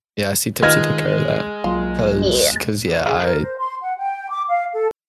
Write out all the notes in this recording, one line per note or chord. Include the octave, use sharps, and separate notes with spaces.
D#3 G#3 D#4 F4 B4 F6 G#6 A#6
B1 F#3 A#3 F4
G#4
A#4
C5
C6
F#5
G5
D6
F5
A4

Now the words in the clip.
Yeah, I see Tipsy took care of that. Cause, Yeah. cause yeah, I